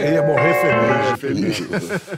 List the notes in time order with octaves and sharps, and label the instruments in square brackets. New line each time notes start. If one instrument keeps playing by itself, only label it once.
[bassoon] A#2
[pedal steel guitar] F#4 C5
A3 C5
G4 G#5 F#6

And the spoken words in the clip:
aí ia morrer feliz. É, feliz.